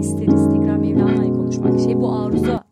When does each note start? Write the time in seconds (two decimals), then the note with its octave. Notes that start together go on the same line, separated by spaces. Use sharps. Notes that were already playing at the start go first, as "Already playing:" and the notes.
Already playing: F#2 D#3 G#3 C#4
0.27 F#2 D#3 G#3 C#4
0.95 B2 G#3 C#4 F#4
1.64 B2 G#3 C#4 F#4
2.31 D#2 D#3 G#3 D#4 F#4